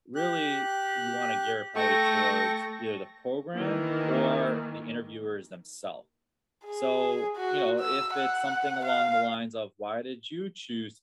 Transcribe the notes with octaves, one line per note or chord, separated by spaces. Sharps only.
G4 F#6
A3 A4 G5 C#6 A#6
D#3 E3 A#3
G#4
F#4
E6
F#5
F5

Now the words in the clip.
Really, you want to gear it probably towards either the program or the interviewers themselves. So, you know, if it's something along the lines of why did you choose to